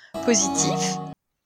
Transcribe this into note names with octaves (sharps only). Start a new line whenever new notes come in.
F#2 E4
C#4
D#3 F#3